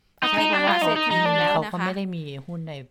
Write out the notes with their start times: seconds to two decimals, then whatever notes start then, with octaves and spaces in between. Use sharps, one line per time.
0.23 D#4
0.38 D#4
0.53 D4
0.67 F4
0.81 D#4
0.96 D#4
1.10 D#4
1.25 D4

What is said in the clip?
อภิมหาเศรษฐีอยู่แล้วเขานะเขาคะไม่ได้มีหุ้นใน